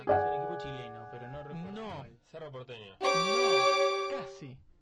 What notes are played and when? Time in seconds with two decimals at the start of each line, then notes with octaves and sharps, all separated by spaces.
0.07 G#4 D5 F#5
3.01 G4 C#5 D6